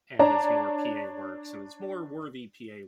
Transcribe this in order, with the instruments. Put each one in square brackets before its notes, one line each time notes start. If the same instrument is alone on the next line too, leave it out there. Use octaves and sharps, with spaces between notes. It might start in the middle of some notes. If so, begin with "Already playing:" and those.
[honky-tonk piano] D4 C#5 D5 A5 A#5